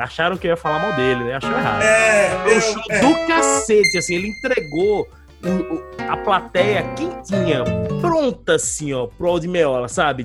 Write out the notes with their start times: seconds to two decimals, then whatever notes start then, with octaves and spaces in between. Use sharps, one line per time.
0.65 D#5 G5 C6
1.43 D#2 G#4 D#5 F6
1.98 F#4
2.31 F#3 G#4
3.02 E4 E5
3.37 C#4 A4
3.84 C7
5.43 F#4 C5 D#5
5.99 A#3 C4 A#4
6.57 G2 B2 A#3 C4 C#4 F4
7.32 B2 F3 D4 D#4 D#5
7.66 F2 A2 F3 A4
7.89 D3 G3 C#5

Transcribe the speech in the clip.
Acharam que eu ia falar mal dele, né? Achou errado. É, Foi um show é. do cacete, assim, ele entregou o- o- a plateia quentinha, pronta, assim, ó, pro Aldimeola, sabe?